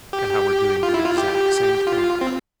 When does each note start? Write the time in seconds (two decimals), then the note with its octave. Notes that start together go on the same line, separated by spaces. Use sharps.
0.13 G4
0.83 F4
0.94 E4
1.06 F4
1.18 G4
1.87 F4
2.21 C4